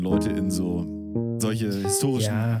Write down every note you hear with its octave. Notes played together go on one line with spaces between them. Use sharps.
E2 G#3 D#4
A#2
G4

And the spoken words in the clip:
Leute in so solche historischen Ja.